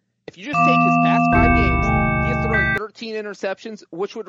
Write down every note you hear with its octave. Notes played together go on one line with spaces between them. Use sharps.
E3 B3 F5 D6 E7
E1 C2 A#2 E4 G4 G6 C#7
C#2 A3 D#5 G5 G#5
G6 B6